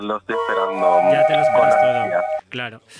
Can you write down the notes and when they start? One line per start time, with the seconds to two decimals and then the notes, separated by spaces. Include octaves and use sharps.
0.30 A#4 E5 B5 C#6
0.75 D#5 F#5 G5